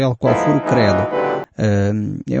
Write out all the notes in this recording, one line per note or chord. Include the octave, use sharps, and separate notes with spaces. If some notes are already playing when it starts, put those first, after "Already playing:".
F3 G#3 A3 B3 D#4 E4
D#2 B2 E3 F3 G#3 D#4
C#2 A#2 D3 F#3 G4 B4